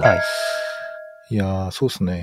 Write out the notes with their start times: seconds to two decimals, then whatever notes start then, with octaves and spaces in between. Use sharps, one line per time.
0.03 D#5 E5 F6 G#6